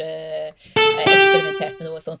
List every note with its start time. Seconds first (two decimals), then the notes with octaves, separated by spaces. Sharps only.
0.77 A4
1.07 G4